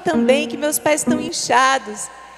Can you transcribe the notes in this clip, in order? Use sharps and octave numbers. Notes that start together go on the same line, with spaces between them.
A#3
B3